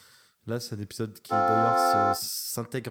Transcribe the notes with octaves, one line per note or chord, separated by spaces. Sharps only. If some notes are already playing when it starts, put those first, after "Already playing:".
C4 F4 A4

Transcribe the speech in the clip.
Là, c'est un épisode qui d'ailleurs s'intègre